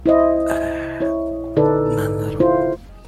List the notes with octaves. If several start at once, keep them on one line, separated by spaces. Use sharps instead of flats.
E4 C5 D#5
E4 C#5
A#2 D3 D#4 A4 B4 D5
E4 F4 C5